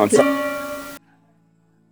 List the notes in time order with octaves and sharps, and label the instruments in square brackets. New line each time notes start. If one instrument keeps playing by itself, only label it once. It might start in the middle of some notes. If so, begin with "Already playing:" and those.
[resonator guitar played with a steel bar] C#4 D5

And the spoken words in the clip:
Alza...